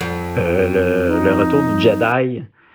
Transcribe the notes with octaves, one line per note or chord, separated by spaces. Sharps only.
F2
D#4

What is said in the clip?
le, le, retour du Jedi